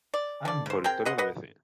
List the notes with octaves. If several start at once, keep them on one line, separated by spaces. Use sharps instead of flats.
D5
D3 D5
C#3 C5
C4 G#4 A#4 G5
B4 D#5 F#5 C6
B4 D#5 F#5